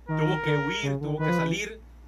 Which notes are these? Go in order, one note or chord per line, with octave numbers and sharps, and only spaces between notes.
D#3 A#4
D3
C#3
D3
D#3 B4
F3
E3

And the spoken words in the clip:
Tuvo que huir, tuvo que salir.